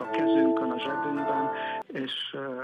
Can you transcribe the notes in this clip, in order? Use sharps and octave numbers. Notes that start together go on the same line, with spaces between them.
A2 A5
F3 D4
C3 A4 F5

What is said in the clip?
a kezünkön, a zsebünkben, és